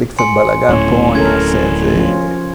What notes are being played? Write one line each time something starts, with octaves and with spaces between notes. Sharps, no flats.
G#5 C6 C#7
D1 A2 C#4 C#5
C#4 A4 A#4 G#6
F3 C#4 F4